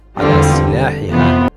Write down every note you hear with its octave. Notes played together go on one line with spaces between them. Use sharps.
E2 D3 G3 C4 F4
F2 C3 E3 B3 F4